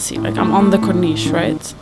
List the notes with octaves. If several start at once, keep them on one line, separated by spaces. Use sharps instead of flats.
A2
A3
A3
A2
A2
D#3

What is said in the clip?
sea. Like I'm on the corniche, right?